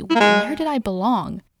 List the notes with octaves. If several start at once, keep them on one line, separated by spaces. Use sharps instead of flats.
E4
A#3
G#3